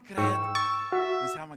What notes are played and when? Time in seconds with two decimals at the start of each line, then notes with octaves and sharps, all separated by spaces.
0.18 G#2 G5 C#6 E6
0.55 C#6 A6
0.92 F#4 E5